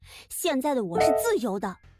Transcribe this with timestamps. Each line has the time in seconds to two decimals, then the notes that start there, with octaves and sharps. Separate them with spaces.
0.95 A4
0.98 F#5
1.00 D#5
1.03 E5